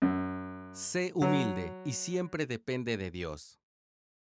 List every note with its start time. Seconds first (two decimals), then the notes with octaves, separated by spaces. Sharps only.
0.02 F#2
1.22 F#3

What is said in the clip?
Sé humilde y siempre depende de Dios.